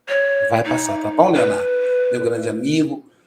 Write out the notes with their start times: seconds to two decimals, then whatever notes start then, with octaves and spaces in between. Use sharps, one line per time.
0.09 C#5
0.65 D#4
1.35 B4